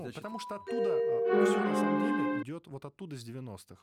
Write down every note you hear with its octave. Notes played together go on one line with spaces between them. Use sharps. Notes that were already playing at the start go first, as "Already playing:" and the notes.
B5
G4 A#4 F5
G3 G#3 F#4
G#3 D4 C5